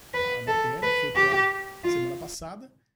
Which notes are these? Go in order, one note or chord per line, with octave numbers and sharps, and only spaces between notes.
B4
A4
B4
G4
F4